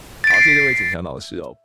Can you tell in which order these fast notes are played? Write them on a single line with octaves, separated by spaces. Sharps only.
A6 D7 B6 C7